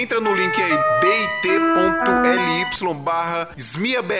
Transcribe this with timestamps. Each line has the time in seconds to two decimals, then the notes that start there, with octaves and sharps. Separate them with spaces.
0.24 A4
0.70 D#5
1.06 B5
1.48 E4
2.00 B3
2.37 B5